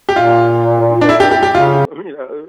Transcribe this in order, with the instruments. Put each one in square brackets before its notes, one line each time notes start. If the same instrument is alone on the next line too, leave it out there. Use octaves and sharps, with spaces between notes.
[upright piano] G4
[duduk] A#2 [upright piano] F4
[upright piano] D4
E4
G4
G4
G4
[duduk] C#3 [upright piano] F4